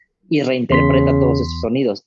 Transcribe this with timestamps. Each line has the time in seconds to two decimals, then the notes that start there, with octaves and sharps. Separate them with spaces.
0.70 E2 C#3 C6 B6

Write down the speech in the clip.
y reinterpreta todos esos sonidos.